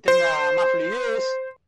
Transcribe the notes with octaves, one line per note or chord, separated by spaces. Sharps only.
C5